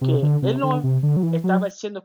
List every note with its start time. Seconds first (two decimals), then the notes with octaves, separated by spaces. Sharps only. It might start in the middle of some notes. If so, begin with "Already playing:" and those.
0.01 C3
0.23 D3
0.42 C3
0.63 D3
0.84 C3
1.03 D3
1.17 F#3
1.23 E3
1.44 F#3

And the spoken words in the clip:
que él no estaba siendo